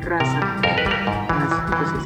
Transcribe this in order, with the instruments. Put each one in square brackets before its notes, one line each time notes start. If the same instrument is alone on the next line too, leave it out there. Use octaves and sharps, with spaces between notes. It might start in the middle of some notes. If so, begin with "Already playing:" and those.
[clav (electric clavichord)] C3 A#4
G3
F2 A#4
B4
G3 A#4
G#2
E3
E3
E3